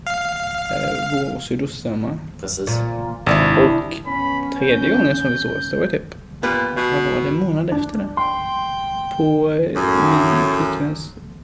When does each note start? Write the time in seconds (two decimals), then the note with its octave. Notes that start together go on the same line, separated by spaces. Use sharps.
0.07 F5
2.67 A#2
3.26 G#1 C3 D4 E4
4.07 B3 C#4 B5
4.60 G6
6.43 A#2 B3 G4 B4
6.77 B2
7.72 D4
8.17 G5 C6
9.75 F#2 A2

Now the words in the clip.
eh, vår och sydoststämma. Precis. Och tredje gången som vi sågs, det var ju typ, vad var det, en månad efter det? På eh, min flickväns